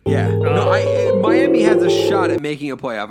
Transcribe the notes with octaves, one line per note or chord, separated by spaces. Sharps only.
G#2 E3 G#3 B3 G4 A4
G#4 A#4
A#4
A4 B4
B4 C#5
B4 C#5
B4
A#4 C5
E4 F#4
E4 F#4
F4 G4
G4 A4
G#4
G4 A4